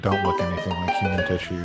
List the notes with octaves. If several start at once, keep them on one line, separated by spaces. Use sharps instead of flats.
G4
B5
D5
D#5
A#5
G5
B4
C#5